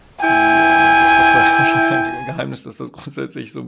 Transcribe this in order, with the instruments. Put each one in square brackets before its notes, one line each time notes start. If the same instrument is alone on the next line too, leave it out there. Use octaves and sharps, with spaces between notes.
[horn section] E4 G5 [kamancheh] G#5